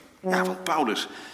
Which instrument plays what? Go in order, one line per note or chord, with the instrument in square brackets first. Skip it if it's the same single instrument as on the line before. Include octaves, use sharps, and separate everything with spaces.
[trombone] F#3